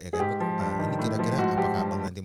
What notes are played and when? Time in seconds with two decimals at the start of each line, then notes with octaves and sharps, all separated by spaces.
0.13 G#4
0.20 G#2 G4
0.40 F3
0.59 G2
0.79 D#3
0.99 A2
1.19 F3
1.38 G#2 F#4
1.57 F3 G4
1.78 G2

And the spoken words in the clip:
ya kan? Betul. Eh, ini kira-kira apakah abang nanti